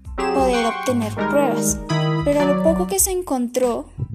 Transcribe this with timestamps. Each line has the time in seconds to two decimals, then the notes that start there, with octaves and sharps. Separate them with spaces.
0.18 F#3 C4 G4 G#4 E7
0.53 F#5 G5 C6 C#6
0.89 G#2
1.17 D#3 G3 G#3 D#4 A#4
1.89 D#3 E4 B5 D#6
2.40 F#3 D5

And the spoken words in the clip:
poder obtener pruebas, pero lo poco que se encontró